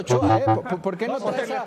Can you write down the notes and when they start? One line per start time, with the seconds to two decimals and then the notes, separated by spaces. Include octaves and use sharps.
0.10 B2
0.22 G2
0.29 A2
0.47 A2